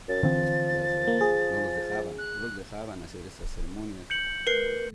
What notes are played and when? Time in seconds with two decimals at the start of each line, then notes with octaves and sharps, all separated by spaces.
0.09 F#2 A6
0.23 D3 E3 F3 C4
1.08 A#3
1.21 G#4
2.18 F#6
4.10 G6 C#7 F#7
4.47 A#4 B4 C7